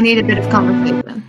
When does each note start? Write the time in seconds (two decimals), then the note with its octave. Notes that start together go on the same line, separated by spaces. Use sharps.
0.09 A2 E3 B3 D4
0.47 B2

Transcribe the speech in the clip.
need a bit of conversation.